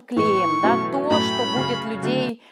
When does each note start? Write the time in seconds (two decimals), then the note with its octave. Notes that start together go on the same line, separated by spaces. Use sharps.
0.16 A2 E3 B3 C#6
0.63 B2 F#3 A3 C#4 E4
1.10 A2 F#3 A3 C#4 B5
1.56 C#3 F#3 C#4
2.03 D3 F#3 A3